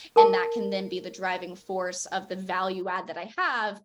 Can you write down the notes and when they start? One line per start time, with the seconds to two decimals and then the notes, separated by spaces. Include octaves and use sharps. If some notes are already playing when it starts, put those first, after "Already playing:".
0.16 A#4 A5